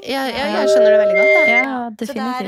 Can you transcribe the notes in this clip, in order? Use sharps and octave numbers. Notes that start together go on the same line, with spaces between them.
G4 D#5 E6
C7